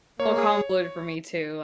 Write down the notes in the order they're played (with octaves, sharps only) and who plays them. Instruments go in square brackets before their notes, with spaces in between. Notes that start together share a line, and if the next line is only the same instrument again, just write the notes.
[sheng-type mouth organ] A#3 [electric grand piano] C#5
[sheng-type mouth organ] G#4